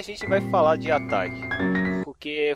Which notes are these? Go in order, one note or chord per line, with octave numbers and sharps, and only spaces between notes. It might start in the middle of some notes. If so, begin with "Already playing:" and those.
B6
A#2 G3 C4 C7
C7
C#7
C7
C7
C7
G#6
C#3 F#3 A#3 A6
A#6
B6